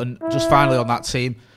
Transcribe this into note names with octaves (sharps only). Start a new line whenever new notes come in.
E4